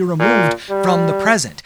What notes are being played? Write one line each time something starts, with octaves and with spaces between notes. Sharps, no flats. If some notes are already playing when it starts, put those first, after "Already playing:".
A#2
G3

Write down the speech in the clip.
removed from the present.